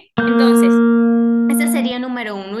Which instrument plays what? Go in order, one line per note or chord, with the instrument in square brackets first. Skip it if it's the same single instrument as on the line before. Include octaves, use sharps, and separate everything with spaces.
[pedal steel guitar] A#3 G6